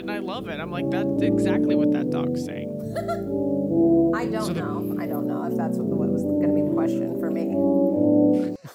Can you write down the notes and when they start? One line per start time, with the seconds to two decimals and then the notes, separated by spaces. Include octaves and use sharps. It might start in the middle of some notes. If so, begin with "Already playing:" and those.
Already playing: B1 B2 G3 B3 E4
0.28 A1 G2 D3 F#3 A3
0.71 E2 C#3 G3 C#4 E4
1.13 A1 A2 G3 D4
1.56 B2 F#3 A3 D4
1.98 F#2 C#3 E3 B3
2.41 G2 D3 A3 D4
2.83 A1 A2 G3
3.25 G2 D3 G3 C#4
3.67 C#2 C#3 E3 B3 E4
4.09 E2 D3 F#3 A3 E4
4.52 A2 E3 G3 D4
4.95 B1 B2 F#3 A3 D4
5.36 B2 F#3 A3
5.79 F#2 C#3 E3 G3 B3
6.21 F#2 D3 G3 D4
6.63 B2 G3 C#4 E4
7.06 B1 B2 G3 C#4 E4
7.48 G2 F#3 C#4 E4
7.90 A2 F#3 B3 D4